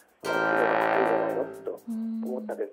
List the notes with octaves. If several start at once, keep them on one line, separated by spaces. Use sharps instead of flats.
A1 G4 A#4 C5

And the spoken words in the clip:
あの広がらないんじゃないのと思ったんです。